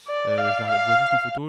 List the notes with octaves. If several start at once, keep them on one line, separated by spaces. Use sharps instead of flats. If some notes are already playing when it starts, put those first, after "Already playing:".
D5
F5
F5